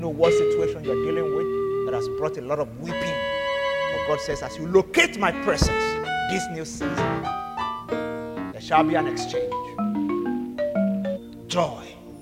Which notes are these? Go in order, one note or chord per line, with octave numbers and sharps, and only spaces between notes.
G#4
G4
C#5 B5
C#4
A4
F#5
D3 F3 C#4
C2 E3 A3 G4 A#5
F#5 G5 D#6
A5 B5 D6
A#3 D#4
F#2
D#4
F4
F#5
B4
B5
G#3
D4
F4
B3
D5
G3
C#5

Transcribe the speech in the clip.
know what situation you're dealing with that has brought a lot of weeping. But God says, as you locate my presence this new season, there shall be an exchange. Joy